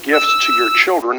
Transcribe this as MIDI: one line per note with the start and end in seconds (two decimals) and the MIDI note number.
0.14 0.80 88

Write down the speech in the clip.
gifts to your children,